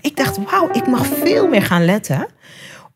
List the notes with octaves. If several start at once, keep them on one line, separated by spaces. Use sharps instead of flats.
G4
F#4
G4
F#4
B3
C#4
D4
D4
F#4
E4